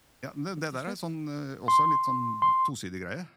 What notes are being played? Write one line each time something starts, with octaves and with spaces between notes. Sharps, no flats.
C6
C6